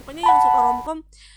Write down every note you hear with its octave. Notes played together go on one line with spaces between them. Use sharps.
F#5 A5 B5